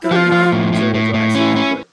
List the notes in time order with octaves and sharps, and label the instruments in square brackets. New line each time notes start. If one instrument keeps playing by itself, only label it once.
[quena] E4
[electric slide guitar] F3 [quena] G4
[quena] F4
[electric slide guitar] F3
A2
A2
A2
A2
[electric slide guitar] C#4 [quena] E4
[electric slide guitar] C#4